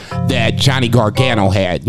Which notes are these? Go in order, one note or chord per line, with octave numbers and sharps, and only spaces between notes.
G2 C3 F3
C5 C#5 G5 B5 C#6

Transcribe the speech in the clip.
that Johnny Gargano had.